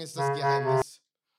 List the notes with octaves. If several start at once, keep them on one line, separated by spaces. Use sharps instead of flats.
C#3
C#3
C3